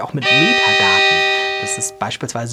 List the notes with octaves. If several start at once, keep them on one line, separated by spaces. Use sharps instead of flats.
G4 D#5